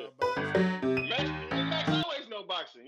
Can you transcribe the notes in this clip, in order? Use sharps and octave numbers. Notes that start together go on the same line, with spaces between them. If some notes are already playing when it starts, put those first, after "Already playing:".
B4
G1
F#3
C3
D#7
D#2
A1
D#3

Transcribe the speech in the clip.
about boxing. Okay. Max, Max always know boxing.